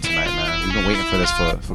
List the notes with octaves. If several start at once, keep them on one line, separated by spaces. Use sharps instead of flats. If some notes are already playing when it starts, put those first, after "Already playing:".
E4
F4
E4
C#4
E4
F4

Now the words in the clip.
tonight, man. We've been waiting for this for for